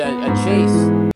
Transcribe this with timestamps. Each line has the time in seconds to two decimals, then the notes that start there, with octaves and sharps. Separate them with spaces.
0.04 B3
0.27 G#2
0.50 G#3
0.73 E3